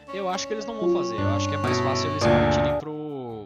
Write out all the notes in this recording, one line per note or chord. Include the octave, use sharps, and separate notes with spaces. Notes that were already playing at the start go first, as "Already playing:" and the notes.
C#4
F#3 F4
G2 D4
B2 E4 A4
D2 A#2 D4 G#4 G#5